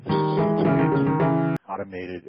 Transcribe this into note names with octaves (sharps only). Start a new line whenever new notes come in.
D#3 G3
E3 G#3
C#3 E3
D#3
C#3
D#3
C#3 E3